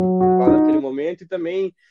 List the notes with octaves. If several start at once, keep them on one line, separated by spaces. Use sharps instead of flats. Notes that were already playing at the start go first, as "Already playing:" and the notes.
Already playing: F#3
F#4
D#4